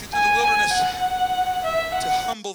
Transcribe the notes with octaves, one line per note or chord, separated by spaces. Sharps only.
G#5
G#5
F#5
E5
F#5